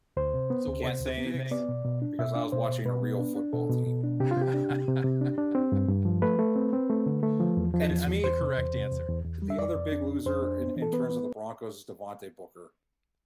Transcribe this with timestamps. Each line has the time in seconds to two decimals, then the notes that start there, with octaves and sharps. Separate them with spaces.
0.17 D2 C5
0.34 C3
0.50 B3
0.67 D2
0.84 C3
1.00 D2
1.18 B3
1.34 C3
1.51 B3 D5
1.69 B2
1.85 B2
2.02 D4
2.19 B2 E5
2.36 D4
2.52 B2 C5
2.69 B2
2.85 B2 B4
3.03 B3
3.20 D4
3.36 D4
3.53 B2 A4
3.69 B2
3.87 B2
4.04 D4
4.20 C3 G4
4.31 F4
4.37 C3 G4
4.54 D4
4.70 C3
4.88 C3
5.04 C3
5.21 D4
5.38 D4
5.55 C4
5.72 G2
5.88 G2
6.05 F3
6.22 A3 B4
6.39 A3
6.56 C4
6.73 C4
6.90 A3
7.06 D3
7.23 A3
7.40 F3
7.57 E2
7.74 F3
7.90 E2
8.07 E2
8.24 E2 C5
8.41 C3
8.58 E2
8.74 C3
8.92 E2
9.08 E2
9.25 E2
9.42 G3
9.50 E5
9.58 F2 D5
9.76 F2
9.92 D4
10.09 D4
10.26 F2 C5
10.42 D4
10.60 B3
10.76 E3
10.82 A4
10.93 B3 B4
11.10 B3